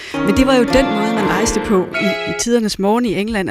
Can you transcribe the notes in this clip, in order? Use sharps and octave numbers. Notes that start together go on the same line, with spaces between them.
D#3 C#4 D#5
F3 D4 D5
G#2 D3 A#3
G#4 E5 F6 C#7 D#7